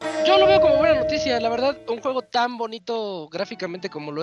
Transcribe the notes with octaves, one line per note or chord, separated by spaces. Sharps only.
A2 D#4